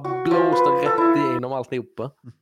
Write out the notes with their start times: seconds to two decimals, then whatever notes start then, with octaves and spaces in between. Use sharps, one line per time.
0.04 F#4
0.31 F3
0.52 B4
0.86 A4
0.98 E4